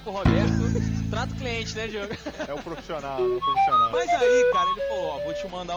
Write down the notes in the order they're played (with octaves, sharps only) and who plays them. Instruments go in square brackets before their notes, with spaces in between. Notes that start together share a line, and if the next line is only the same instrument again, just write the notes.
[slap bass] A1 E2 A2
[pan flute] F#4
C#6
G5
D#6
B4
F5
B4
C#6
C#5
D5